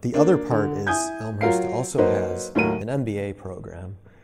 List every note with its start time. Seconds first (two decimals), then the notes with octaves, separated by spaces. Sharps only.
0.14 A#3 D4
0.51 D3
0.87 E4 G#5 D#6 G6 G#6
1.41 F#3 F4 A#4 F5 C7
1.98 F#3 A#3 D#4 B4 C5
2.55 D#2 A2 F#3 A#4 D#7